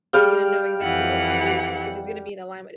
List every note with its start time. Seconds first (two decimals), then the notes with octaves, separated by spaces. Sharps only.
0.13 G3 G#4 F5 G5
0.82 F2 E3 F#5